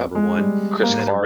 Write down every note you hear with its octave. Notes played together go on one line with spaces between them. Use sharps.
G#3
G3
A#3